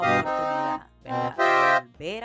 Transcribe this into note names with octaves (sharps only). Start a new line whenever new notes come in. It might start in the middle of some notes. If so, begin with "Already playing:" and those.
G2 B2 G4 D#5 F5 D#6
C4 D#4
B2 C4
F4 G4 C5 D#5 E5 G5